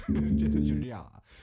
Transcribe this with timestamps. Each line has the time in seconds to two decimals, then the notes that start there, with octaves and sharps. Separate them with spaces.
0.08 D2
0.30 D2
0.54 D3